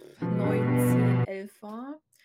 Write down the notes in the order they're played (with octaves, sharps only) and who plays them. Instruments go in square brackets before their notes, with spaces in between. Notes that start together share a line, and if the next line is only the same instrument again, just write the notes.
[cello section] B2 [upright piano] F3
[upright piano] G2
G2
F3